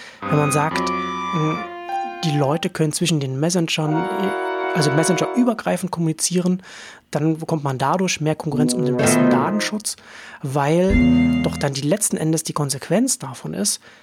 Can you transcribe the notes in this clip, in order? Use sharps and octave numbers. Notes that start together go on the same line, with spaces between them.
G2 C4 D#6
F2 F#3 D6
F4
G5
E4 F#4 A#4 D5 F5 F#5
B2
D#3 F3 A3
E2 C#3 G#3 B3 F4 F5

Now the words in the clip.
wenn man sagt, hm, die Leute können zwischen den Messengern äh, also Messenger übergreifend kommunizieren, dann bekommt man dadurch mehr Konkurrenz um den besten Datenschutz, weil doch dann die letzten Endes die Konsequenz davon ist,